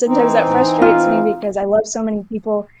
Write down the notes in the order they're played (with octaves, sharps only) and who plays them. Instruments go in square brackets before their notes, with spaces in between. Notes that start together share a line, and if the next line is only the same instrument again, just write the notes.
[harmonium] E3 C4 D#4
[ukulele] F4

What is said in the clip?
Sometimes that mm. frustrates me because I love so many people.